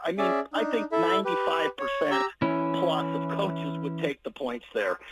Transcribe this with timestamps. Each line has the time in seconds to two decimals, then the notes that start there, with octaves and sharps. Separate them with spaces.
0.18 C#4 G#4 D5 E5
0.53 D4 D#4
0.92 E4 A4 E5
1.25 G4 B4
1.79 C#5
2.11 G4 A#5 E6
2.42 E3 C#4 E4